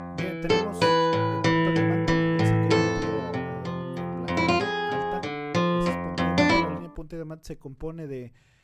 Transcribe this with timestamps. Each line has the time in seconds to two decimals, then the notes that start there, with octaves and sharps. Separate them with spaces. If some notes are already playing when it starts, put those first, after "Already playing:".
Already playing: F2
0.18 E3
0.49 F2 A4
0.81 E3 B4
1.13 A2
1.44 E3
1.76 A2
2.08 E3
2.39 A2
2.70 F2 A4
3.02 F2
3.34 C3
3.65 F3
3.97 F2
4.28 F2
4.37 E4
4.48 F4
4.60 F2 G#4
4.91 F2
5.23 D3
5.55 F3
5.86 F2
6.18 F2
6.38 D4
6.49 F2 E4